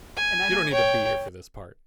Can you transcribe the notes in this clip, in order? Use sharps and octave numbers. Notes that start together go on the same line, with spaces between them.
G#5
C#5 G5